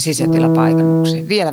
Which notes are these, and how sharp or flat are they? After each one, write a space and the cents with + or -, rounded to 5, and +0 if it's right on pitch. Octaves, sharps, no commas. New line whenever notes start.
E3 -25